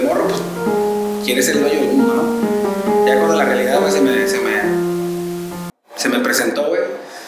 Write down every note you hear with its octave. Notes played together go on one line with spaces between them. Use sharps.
E4
F3 F4
A#4
G#3 G#4
G#3 G#4
A#3 A#4
G#3 G#4
G3 G4
G#3 G#4
G3 G4
F3 F4
F3 F4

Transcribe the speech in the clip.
morro, pues quieres ser el dueño del mundo, ¿no? Ya cuando la realidad, güey, se me, se me, se me presentó, güey,